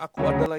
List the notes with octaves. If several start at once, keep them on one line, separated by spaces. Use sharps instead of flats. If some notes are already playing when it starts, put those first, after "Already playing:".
D2 C#3 F#3 C#5